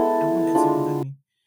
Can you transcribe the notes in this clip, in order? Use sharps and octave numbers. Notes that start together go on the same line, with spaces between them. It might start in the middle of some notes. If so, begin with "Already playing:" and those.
Already playing: G#3 B3 E4 A4 A5
G#3 D4 F4